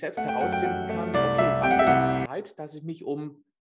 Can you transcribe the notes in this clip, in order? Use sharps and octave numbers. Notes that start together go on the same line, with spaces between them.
A3 F#5
G5
F#2 F#5
G5
F#2 F#5
A3
C2 D5
C2 E5
C3 G5
F#5
E5
C2 F#5